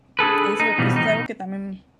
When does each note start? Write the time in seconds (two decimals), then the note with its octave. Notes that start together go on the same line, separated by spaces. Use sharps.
0.19 D4 G#4 A4 B4
0.60 D#4
0.78 B2 E3 F3 G3
0.96 D#4